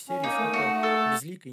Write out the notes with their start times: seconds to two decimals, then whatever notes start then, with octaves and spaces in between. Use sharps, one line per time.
0.09 C#4
0.23 A#3 D#4
0.38 A3
0.53 A3 F#4
0.83 A4